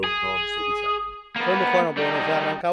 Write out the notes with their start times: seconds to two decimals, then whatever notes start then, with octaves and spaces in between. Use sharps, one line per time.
0.04 G#4
1.36 A#3 B3
1.97 G3 D#4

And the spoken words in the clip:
un 11 quizá. Podemos jugarnos porque no se arranca